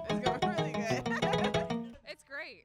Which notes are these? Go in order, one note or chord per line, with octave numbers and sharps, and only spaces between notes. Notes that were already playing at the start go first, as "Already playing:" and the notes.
Already playing: E4
G#3 G#4
E3 F#4 A#4
G#3 F#4
D#3 G#4
G#3
B2
A#3
E4 G#4 B4
G#4 B4
G#3
G#4 B4
E4 G#4 B4
A#3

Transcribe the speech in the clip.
It's going really good. It's great.